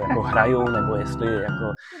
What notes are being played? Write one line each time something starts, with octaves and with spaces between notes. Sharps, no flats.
C#2 C3 E3 B5
D#6
D6
F6
C#2 C3 E3 E6
G6
F#6
D2 C#3 F3 F6